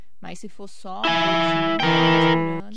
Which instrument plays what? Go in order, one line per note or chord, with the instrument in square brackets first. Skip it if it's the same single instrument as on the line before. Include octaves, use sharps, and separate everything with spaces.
[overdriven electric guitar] E4 G#5
[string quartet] E3 [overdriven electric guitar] A#4 G5